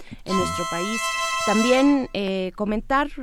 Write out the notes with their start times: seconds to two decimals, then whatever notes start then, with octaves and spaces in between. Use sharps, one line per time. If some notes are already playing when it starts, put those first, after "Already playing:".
0.31 E5 C6